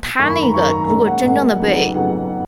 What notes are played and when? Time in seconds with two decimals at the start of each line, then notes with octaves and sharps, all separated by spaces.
0.19 F#2 D#3 A#3 C#6
0.30 B5
0.43 A#5
0.54 F#2 D#3 A#3 C#6
0.72 A#5
0.89 A#2 G#3 C#4
1.07 F#5
1.24 A#2 G#3 C#4 F#5
1.60 F2 C#3 F#3 B3 D#4
1.95 F2 C#3 F#3 B3 D#4 F#5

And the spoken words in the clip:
他那个如果真正的被